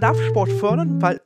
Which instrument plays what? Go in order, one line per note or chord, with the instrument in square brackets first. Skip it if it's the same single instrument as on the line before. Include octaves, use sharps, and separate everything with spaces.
[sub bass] A#2 [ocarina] A4
[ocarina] G4
[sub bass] E3
[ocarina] C#4